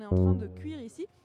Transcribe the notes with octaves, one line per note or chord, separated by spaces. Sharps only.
F#2